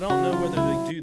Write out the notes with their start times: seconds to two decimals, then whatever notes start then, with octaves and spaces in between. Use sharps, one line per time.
0.10 C#3 F#4
0.33 F#3 F4
0.56 C#2 E4